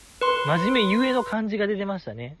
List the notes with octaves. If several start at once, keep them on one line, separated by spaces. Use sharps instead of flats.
B4 C6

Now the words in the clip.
真面目ゆえの感じが出てましたね。